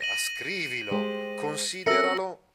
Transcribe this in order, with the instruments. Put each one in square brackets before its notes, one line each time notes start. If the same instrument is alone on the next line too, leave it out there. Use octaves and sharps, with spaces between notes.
[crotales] A#6 D#7 F#7
[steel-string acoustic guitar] G#3 G4 C5
[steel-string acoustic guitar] C4 C#4 [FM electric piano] A4 A#4 E5 [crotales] E6 A#6 C#7